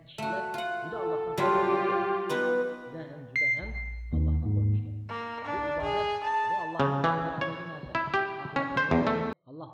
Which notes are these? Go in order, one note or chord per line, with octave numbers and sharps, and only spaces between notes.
A3 F#4
F4 F#5
A4
F#3 G3 A3 F4 G4
B3 D#4 B4
C7
A#1
D#2
G#2
A#3
D4
G#4
A5
C#3
E3
C#5
E4
G4
C#4
C5
E2
A3